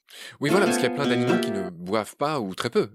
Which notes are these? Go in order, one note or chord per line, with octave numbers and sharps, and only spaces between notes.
A3 C#4 F4 A4
B3 C5 G#5
B2
A#3 F4 G4 E5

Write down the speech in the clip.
Oui, voilà, parce qu'il y a plein d'animaux qui ne boivent pas ou très peu.